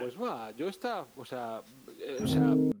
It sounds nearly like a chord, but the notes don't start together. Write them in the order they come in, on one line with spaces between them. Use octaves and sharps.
A3 C3 D#3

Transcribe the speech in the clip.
pues va, yo esta, o sea, eh, o sea,